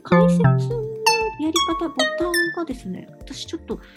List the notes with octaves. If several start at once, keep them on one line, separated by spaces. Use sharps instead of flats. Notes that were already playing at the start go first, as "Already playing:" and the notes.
F3
C3
A5
C#6
D#5
A6